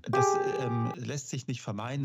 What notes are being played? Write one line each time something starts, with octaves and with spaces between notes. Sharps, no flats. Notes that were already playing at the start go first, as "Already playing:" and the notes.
G4 G#4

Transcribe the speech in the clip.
das ähm, lässt sich nicht vermeiden.